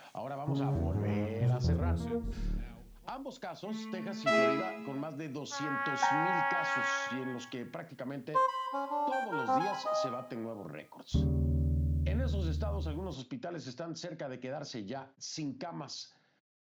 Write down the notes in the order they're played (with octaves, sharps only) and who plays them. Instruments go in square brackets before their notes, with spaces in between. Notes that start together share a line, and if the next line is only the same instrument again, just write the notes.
[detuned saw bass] C#3
E2
G#2
B2
E2
E2
A#3
F1
D1
[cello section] A3
[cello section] A3 E4 G#4 [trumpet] E5
[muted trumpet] C#4
[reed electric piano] G5 G#5 A#5
[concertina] C5
B5
C#4
D4
G5
A#4
C4
G#5
B5
D#5
[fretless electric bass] D#2 C#3 G3